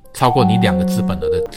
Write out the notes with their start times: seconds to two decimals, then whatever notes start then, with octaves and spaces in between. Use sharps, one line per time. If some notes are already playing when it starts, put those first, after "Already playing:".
0.23 F#5 G5 A5
0.38 F#3
0.65 C5
1.22 A#4